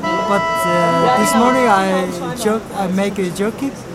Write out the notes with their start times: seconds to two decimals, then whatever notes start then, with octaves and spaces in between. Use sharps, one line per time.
0.03 E5 B5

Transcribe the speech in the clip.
but uh, this morning I joke, I make a joke it